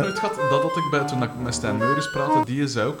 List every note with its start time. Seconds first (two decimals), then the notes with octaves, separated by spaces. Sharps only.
0.03 F6
0.16 A4
0.38 C5
0.68 C6
0.94 D3
1.34 D#2
1.63 C3
1.80 C#5
1.99 F#6
2.15 C5
2.27 D#4